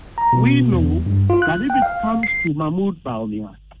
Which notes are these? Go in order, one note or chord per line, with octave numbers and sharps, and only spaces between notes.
A#5
B2
E2
G2
F4
F#6
G5
F5
C7